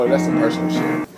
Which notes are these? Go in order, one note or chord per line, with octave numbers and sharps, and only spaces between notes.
F2 D#4
C3 D#3 A#3
F2
C3 D#3 A#3